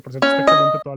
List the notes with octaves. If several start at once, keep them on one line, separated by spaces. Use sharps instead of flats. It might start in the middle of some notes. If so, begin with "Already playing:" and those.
C#4
D#5